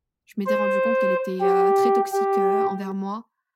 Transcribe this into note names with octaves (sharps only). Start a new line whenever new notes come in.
C5
G4
G4